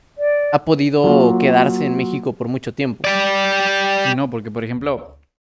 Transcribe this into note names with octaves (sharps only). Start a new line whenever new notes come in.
D5
F#3 A#3 F4
G4 D5